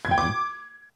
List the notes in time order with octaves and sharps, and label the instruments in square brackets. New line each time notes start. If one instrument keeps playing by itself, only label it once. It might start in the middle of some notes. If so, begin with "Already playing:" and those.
[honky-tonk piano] G#6
G5
D6